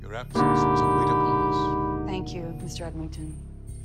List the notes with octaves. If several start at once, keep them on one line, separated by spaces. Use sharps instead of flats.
A#2 D3 G#3 D#4 G4 B5